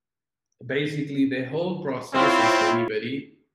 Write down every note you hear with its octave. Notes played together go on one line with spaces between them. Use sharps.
C4 E4 F4 C#5